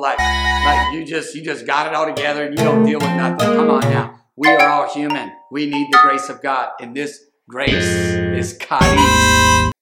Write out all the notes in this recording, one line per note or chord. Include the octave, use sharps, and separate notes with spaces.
C#2 F#5 G#5 B5 A#6
D5
C3 D#3 A3
F3 C4
G#3 A#3 D#5
A#2 C#3
D5 F5 F#5 C6 A6 C7
F#5 G5 E6 G#6 C#7 D7
A#5
A5
F#5 D#6 F6 A6 B6 G7
F2 G#2
G#1 D#2 G3 C#5
C5 B5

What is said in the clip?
like, like you just you just got it all together and you don't deal with nothing. Come on now. We are all human. We need the grace of God. And this grace, this charis,